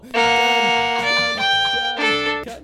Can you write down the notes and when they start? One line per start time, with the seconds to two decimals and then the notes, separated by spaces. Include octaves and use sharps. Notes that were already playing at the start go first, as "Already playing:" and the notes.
0.14 A#3 F#5
1.04 D5
1.39 G5
1.96 D4 A4